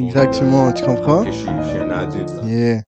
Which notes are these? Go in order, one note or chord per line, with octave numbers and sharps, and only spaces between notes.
A1 C4 C5
F3
F3 G5
F5
D#5
F3 D4 D5
A1
A1
D#2 F5
D#5
D#2 D5
D#4 D#5
D3
F3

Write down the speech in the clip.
the- exactement, tu comprends? que je suis, je suis un adulte, là. Yeah.